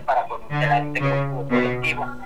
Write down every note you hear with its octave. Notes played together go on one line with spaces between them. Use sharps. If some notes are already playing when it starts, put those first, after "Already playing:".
D3
C#3
B2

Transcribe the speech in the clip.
para conocer a este grupo colectivo